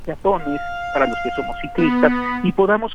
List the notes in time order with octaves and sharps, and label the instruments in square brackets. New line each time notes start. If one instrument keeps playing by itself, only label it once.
[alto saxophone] F5
[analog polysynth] B3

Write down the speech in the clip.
peatones, para los que somos ciclistas, y podamos